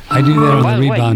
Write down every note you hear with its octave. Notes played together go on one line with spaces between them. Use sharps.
D3 E6
A3
C#6
D6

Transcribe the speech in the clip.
I do that And by on the the way, rebounder.